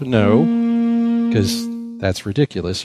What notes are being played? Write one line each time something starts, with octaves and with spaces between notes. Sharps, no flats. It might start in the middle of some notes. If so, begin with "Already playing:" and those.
A#3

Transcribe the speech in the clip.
No, because that's ridiculous.